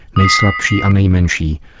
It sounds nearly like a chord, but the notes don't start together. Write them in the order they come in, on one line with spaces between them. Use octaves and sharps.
D#6 B6 C7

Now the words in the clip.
nejslabší a nejmenší,